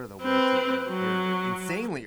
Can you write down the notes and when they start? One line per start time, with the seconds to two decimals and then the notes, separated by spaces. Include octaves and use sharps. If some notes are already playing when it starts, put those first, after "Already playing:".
0.22 C4 B4
0.89 F#3